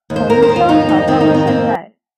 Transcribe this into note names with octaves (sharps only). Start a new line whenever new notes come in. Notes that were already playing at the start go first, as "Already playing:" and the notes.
D#2
C5
D#2 A#4
C5
D#3
F4
F2 D#4
F2 D#4
D#3 C4
D#4
F2
C4
A#3 C4